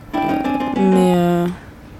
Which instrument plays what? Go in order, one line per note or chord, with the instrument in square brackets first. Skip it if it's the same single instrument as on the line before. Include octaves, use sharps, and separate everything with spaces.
[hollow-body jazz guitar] D4 E4 [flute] G5
[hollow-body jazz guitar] C#4 D#4
[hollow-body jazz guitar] C4 D4 [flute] G#5
[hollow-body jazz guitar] C4 D4
[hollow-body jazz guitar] B3 C#4 [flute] G#5
[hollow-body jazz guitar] A#3 C4